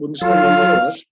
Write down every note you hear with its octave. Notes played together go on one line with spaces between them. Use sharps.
F#3 F4 A4 F5